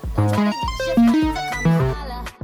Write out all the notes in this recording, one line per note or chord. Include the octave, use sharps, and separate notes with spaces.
G#2
G#3
A#5
C6
C5
A#3
D#4
F#5
B6
E3
C3